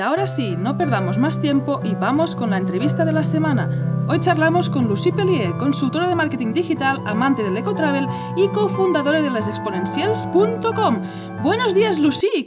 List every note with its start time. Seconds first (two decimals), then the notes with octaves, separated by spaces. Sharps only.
0.16 C3 E5
0.50 G3
0.82 C3 D5
1.15 G3
1.48 B2
1.81 F#3
2.14 B2
2.47 F#3
2.80 C3 E5
3.13 E3 G3
3.46 C3
3.79 E3 G3
4.12 A2 D6
4.45 E3 G3
4.78 A2 C6
5.11 E3 G3 C6
5.44 A2 D6
5.77 F#3
6.10 A2
6.43 F#3
6.76 B2 B5
6.98 B5
7.09 F#3
7.20 C6
7.41 B2 B5
7.75 F#3 A5
8.07 B2 B5
8.40 G3 D6
8.74 B2 C6
9.07 G3 C6
9.40 A2 A5
9.72 F#3 G5
9.94 F#5
10.05 A2 E5
10.38 F#3 E5
10.71 A2 G5
11.05 F#3
11.29 G5
11.37 A2 A5
11.60 A5
11.71 F#3
12.03 B2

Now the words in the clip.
ahora sí, no perdamos más tiempo y vamos con la entrevista de la semana. Hoy charlamos con Lucy Pellier, consultora de marketing digital, amante del ecotravel y cofundadora de lesexponentials.com. Buenos días, Lucy,